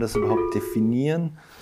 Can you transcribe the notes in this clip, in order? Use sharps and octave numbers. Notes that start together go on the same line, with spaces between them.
G#4
F#4
F4
A4